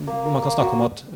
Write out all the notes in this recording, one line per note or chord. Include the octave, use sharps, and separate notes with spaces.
A#3
A#4
A#3
F#4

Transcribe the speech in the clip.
man kan snakke om at